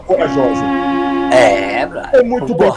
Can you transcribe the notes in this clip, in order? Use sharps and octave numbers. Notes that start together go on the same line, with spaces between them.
C#4 F4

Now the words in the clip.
ser corajosa. É, brother. É muito bem Porra.